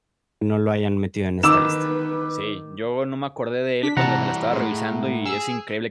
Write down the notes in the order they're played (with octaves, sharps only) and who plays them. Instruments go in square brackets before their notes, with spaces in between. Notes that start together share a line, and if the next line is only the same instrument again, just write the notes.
[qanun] D#3 [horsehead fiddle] B4 [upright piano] D6 E6 E7
[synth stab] D4 B6
[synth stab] C3 A5 [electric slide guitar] E3 G3 [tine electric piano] F#5 A#5
[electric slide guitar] A2 [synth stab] G#3
[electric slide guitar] G#4 [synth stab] E6